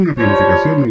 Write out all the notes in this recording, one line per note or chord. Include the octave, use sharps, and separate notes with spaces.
F3 G3 C#5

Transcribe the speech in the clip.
una planificación, no